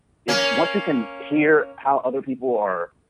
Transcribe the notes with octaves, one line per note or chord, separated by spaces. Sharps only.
A#3 C#4